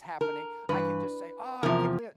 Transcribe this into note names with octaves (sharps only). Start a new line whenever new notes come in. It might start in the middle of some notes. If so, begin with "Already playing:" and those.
A#4
G2 E3 B4
E2 C3 F3 A#4